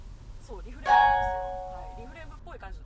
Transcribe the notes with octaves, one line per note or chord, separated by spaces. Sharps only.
C#5 F#5 G#5 A#5